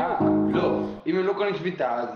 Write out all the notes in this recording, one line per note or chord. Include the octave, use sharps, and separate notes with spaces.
G#2 D#3 G#3 D#4 F#4
G#2 D#3 G#3 D#4 F#4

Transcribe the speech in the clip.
אה, לא. אם הם לא קונים שביתה, אז...